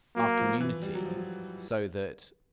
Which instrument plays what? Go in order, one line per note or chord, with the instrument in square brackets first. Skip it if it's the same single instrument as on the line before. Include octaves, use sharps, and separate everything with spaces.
[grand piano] F#3 [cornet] A#3
[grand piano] F3
E3
G3
F#3
F3
F#3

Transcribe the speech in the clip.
our community so that